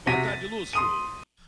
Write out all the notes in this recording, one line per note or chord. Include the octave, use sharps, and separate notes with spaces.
C3 F#4 A#6 B6 D#7
A6
C6 D#6 D#7